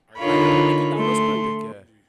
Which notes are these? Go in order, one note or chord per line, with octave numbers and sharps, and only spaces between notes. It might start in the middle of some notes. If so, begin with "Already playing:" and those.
D3 D#4 F4 A#4 C#5 B5
A3 C6